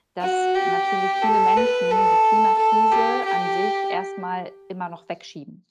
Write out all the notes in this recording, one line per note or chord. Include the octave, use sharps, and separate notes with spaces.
F#4
G4
A4
B4
A4
A4
G4
G4